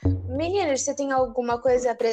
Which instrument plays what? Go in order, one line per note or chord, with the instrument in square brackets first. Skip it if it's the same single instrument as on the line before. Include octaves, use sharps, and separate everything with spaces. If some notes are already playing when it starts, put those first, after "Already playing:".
[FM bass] F#2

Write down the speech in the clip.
Meninas, você tem alguma coisa